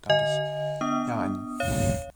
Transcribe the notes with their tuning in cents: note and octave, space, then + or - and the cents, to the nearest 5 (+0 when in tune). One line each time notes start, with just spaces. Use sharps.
D3 +0 D#5 +0 G#5 +0
B3 +0 D4 +0 D#6 +0
C#5 +0 F5 -15